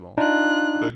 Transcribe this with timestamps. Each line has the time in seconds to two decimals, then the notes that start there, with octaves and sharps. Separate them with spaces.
0.18 D4 D#4 F4 F#6